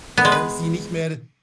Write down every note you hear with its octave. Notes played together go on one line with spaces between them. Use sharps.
B3
G#3
B4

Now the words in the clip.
äh, sie nicht mehr